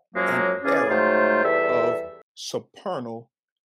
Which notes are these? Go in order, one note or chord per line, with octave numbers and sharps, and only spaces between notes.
F#2 F3 F#3 G#3 A#3
E2 C#3 C#4 G#4 D5
G#2 F#3 A3 F4 C5 G5
E2 G3 A4 E5